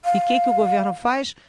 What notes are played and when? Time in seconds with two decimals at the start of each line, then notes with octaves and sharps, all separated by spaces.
0.05 F5